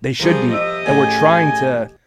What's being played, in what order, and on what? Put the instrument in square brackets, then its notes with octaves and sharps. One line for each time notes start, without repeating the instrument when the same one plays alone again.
[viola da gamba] F3 G3 G#4 [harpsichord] A#4
[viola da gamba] G4 D#5 [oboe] E5
[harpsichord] A2 C#3 [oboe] G#5